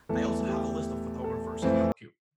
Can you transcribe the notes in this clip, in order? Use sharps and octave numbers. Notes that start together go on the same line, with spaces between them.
E2 E3 A3 A4
G4
A4
F2 E3 A3 C4 C5